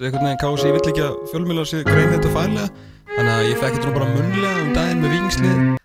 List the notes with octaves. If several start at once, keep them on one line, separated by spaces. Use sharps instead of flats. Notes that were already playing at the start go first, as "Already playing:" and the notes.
F5
F4 G#4 C#5
G#1 G#4 F6 G#6 B6
G#4
A#3
A#2
G4
B3
F4
C3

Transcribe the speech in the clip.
einhvern veginn kási vill ekki að fjölmjöla greina þetta fælega þannig að ég fekk þetta nú bara munlega um daginn með vikingslið